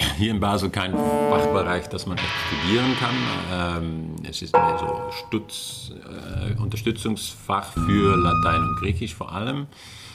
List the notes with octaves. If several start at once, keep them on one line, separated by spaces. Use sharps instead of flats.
D3 A3 A#3 D#4
C#3 E3
B4 G#5 A#5
G#1 E2 D#6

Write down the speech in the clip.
hier in Basel kein Fachbereich, das man echt studieren kann. Ähm, es ist mehr so Stutz, äh, Unterstützungsfach für Latein und Griechisch vor allem.